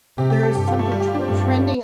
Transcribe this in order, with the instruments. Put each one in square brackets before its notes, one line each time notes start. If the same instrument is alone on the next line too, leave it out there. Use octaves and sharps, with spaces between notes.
[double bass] C3 [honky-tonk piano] G4
[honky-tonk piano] G4
A4
[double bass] G2 [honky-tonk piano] G4
[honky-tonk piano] F4
A3
G3
G4
F4
D4
C4
[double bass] G2 [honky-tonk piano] A3